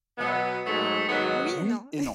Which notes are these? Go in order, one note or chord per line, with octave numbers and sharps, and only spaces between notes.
B2 F#3 B3
G#2 F#3 A3
G#2 D#3 F#3 B3